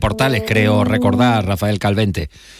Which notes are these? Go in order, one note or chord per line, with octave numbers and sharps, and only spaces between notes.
A3
B3
B3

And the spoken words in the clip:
portales, creo recordar, Rafael Calvente.